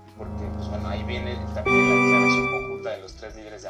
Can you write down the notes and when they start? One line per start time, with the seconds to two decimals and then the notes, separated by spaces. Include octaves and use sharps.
0.18 D#2 G#2
1.66 C3 G3 B3 G4 D6